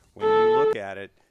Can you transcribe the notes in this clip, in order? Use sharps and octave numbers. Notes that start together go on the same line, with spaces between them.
A4